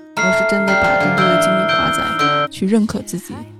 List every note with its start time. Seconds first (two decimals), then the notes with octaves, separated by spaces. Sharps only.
0.17 A3 A#5 F6 C7
0.68 G3 A#5 F6 C7
0.84 F3
1.00 D3
1.18 E3 E6 G6 D7 G7
1.69 E6 G6 D7 G7
2.19 D3 E6 G6 D7 G7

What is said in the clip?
而是真的把更多的精力花在去认可自己。